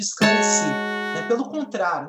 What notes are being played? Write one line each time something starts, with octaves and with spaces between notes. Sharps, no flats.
G#3 F#4 C#5 A5